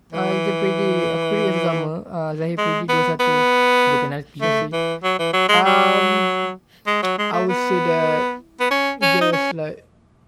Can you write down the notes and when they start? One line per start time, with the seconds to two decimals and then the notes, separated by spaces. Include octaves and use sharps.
0.12 E3
2.58 G#3
2.89 B3
3.20 B3
4.41 A3
4.73 E3
5.03 F#3
5.19 E3
5.33 F#3
5.48 G#3
5.64 F#3
6.87 G#3
7.02 F#3
7.18 G#3
7.33 A3
7.49 B3
8.60 B3
8.71 C#4
9.02 C#4
9.21 D#4
9.33 C#4